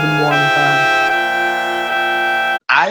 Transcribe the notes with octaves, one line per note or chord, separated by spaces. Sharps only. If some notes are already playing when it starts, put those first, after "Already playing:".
Already playing: G#2 E3 F5 G#5
G#2 F3 E5 G5
A#2 F3 E5 G5
A#2 F3 E5 G5